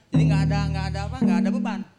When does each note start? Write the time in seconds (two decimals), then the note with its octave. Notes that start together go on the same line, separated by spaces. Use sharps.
0.14 D#1 D#2 D#3 C4
1.21 G3 A#3